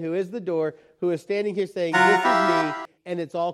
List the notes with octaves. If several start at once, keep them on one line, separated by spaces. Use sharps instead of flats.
F#3 F4 F#5 A#5
E4 G4 E5 F5